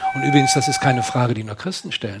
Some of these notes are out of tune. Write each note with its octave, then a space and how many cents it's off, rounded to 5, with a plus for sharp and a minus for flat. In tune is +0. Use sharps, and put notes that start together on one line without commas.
G5 -30